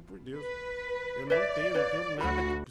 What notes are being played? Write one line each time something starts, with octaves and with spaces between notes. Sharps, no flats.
B4
B4 C#5 D5 E5
B4 C#5 F5
D2 F#4 A4 B5